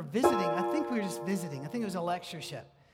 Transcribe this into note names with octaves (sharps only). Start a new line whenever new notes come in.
F4 A#4 D5 G#5 C6 E6